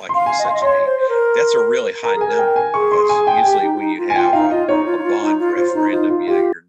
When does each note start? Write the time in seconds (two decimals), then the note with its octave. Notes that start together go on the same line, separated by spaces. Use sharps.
0.09 C6
0.15 F5
0.26 G#5
0.39 D#5
0.45 F5 C6
0.54 D#5
0.62 C#5 C6
0.86 C5
1.00 C5
1.09 A#4
2.03 A#4 A#5
2.15 G#4
2.21 G#5
2.27 A#4
2.39 G5
2.56 G#5
2.74 G#4 C#6
2.92 C6
3.09 G#5
3.27 G5
3.37 G#5
3.44 G4 G5
3.63 D#4
3.75 F4
3.80 D#4
3.98 F4
4.10 G#5
4.15 F4 G5
4.33 D#4 F5
4.51 F4 D#5
4.68 D#4 C#5
4.86 F4
4.99 D#4
5.03 F4
5.21 D#4
5.39 F4
5.56 F4 C5
5.74 D#4 C5
5.92 D#4 F4
6.10 F4
6.27 F4 G4